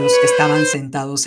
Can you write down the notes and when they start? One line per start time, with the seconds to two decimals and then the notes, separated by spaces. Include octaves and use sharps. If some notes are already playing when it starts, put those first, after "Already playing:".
Already playing: B4
0.13 C#5
0.33 C5
0.54 C5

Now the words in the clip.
los que estaban sentados